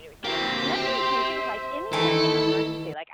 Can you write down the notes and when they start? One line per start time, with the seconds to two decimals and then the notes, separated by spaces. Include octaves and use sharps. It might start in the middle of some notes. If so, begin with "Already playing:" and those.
0.24 A#3 C4 E4 F#4 G4
0.76 C5 E5 G5
1.93 D#3 E3 A3 D#4 E4 A4